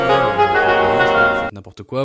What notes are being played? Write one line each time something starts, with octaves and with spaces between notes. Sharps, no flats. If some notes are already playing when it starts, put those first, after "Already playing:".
Already playing: F#2 F3 A#3 C#4
G#4
G#4
D#2 D#3 F#3 C4 F#4
F#4
F#4
F5